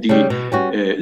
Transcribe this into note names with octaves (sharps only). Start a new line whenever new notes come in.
C#3 G3
B2
G3 C#4 F#4